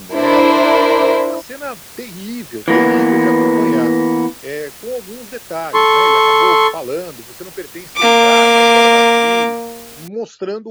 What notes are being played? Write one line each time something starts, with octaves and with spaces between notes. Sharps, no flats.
D4 E4 A#4 C5
E3 A#3 B3
A4 C6 C#6
A#3 D6